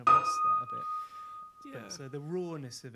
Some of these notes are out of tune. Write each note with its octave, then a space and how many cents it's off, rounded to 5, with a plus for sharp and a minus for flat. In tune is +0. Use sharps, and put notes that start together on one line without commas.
D#6 -10